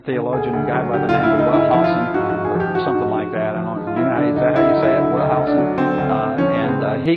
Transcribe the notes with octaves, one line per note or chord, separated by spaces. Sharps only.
D3
D2 G#4
D2
F#3
D3 G4
D2 F4
E4
D2 D#4
G#2 E4
F3 E4
F4
F3
G#2 F#4
G#2 F#4
G#4
F3
G4
F3 F#4
G#2
G#2
F3
F3
G#2
F4
F#3 E4
D3 D4
D2 D#4
D2 E4
D#4
F#3
E4
D3
D2 D#4
D2
D4
F#3
D3 C4
D2
D2
F3 C#4
C#3
B3
C4
F2